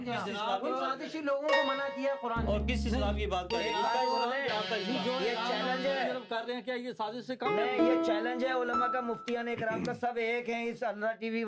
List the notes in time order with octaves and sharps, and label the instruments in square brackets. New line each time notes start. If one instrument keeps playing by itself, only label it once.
[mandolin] C#5 A#5
[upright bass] C#2 A#3
[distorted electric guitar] A#5
F#3
[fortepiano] G#4
E4
E6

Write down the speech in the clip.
ہیں؟ آپ سازشی لوگوں کو منع کیا ہے قرآن اور کس اسلام کی بات کر رہے ہیں؟ آپ کا اسلام جو یہ چیلنج ہے۔ کیا یہ سازش سے کم نہیں یہ چیلنج ہے علماء کا مفتیان اکرام کا سب ایک ہیں اس اللہ ٹی وی